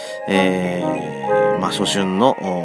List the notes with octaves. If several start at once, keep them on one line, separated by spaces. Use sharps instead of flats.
F2 C3 D#3 F#3 C#4
C4 D#4
D#2 C#3 G#3 G#4 C5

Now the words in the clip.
えー、まあ初春の